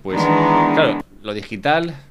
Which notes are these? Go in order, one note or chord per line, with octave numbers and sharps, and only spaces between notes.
D#3 E3 G#3 B3 D4 D#4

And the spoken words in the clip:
Pues, claro, lo digital